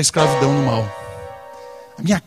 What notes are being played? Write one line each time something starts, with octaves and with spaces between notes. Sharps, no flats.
B4 C#5 D5 E5 G5 A#5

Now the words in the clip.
escravidão no mal. A minha